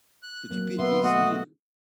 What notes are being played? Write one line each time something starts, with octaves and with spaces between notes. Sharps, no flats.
F#6
F#3 A#3 C4
B2 B3 E5 F5 C6
D#3 A3 B3 F#4 D#5 F#5